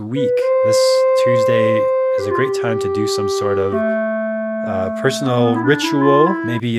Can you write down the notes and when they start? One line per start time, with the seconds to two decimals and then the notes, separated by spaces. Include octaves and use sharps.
0.16 B4
0.42 C5
2.19 G4
2.31 F4
2.41 G4
3.73 A3
5.25 B3
5.44 B3
5.55 E4
5.63 D4
5.83 E4
6.02 F4
6.26 E4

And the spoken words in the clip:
week, this Tuesday is a great time to do some sort of uh, personal ritual. Maybe